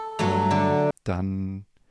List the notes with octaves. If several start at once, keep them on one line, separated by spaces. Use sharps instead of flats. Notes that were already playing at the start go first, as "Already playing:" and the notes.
Already playing: A4
F#3 A3
D3